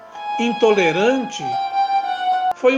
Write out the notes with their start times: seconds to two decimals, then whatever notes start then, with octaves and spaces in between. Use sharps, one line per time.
0.16 G#5
1.42 G5
1.74 G5
2.06 F#5